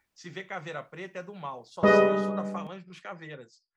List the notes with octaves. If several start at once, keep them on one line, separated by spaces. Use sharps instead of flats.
G3 G#3 B4 D#5